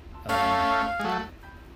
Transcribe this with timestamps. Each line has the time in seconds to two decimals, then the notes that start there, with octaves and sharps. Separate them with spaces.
0.29 A3 C#4 F5
0.99 G#3
1.04 F#3 A3